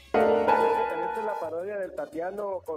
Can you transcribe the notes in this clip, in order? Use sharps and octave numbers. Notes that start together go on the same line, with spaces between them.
A3 D4 A#4 D#5 F5 F#5
A#4 B4 G#5 A5